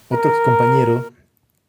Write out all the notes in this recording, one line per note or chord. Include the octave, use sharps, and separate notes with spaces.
A#4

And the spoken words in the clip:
otro ex compañero